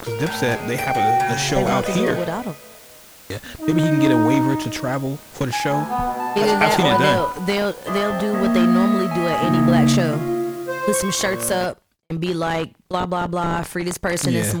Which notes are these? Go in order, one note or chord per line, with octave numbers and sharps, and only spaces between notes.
A#4
A2
G#3
G5
F#4
C#3
F4
B4
D#5
A3
D#4
G#5
D2
B3
B2
A5
D#3
D4
A#4
B3
B4
G#3 G#4 C5 D5 E5
C4 A5
A#3 C#5 D#5 E5
G#5
C#3 A#3 D#4
F4
C5
C#6
A#2
G3